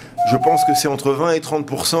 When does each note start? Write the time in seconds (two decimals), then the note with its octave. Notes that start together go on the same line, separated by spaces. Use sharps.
0.19 F5
0.41 F#5